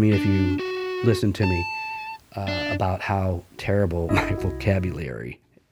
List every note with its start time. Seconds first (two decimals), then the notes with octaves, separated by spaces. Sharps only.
0.13 D4
0.59 F#4
1.43 A5
2.48 D4
4.09 G1 D4 E4 D#5
4.38 C2 F#4
4.85 B2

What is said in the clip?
me if you listen to me uh, about how terrible my vocabulary